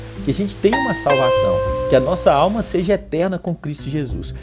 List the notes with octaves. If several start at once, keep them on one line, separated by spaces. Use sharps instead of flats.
A#5
C5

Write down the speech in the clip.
Que a gente tenha uma salvação, que a nossa alma seja eterna com Cristo Jesus.